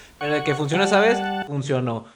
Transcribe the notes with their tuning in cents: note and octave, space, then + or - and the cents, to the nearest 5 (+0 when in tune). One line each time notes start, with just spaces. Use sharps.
F#5 +0 C#6 +0
G3 +0 F#5 +0 A5 +0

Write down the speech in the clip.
pero de que funciona esa vez, funcionó.